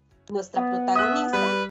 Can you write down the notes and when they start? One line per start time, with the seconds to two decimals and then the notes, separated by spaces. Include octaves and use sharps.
0.56 B3
0.95 E5 D#6 F#6
1.33 G3 B4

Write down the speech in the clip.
nuestra protagonista,